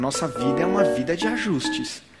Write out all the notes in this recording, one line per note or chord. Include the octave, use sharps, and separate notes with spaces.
B4
A#3 D4 F#4 B4
D5
D#4
D#4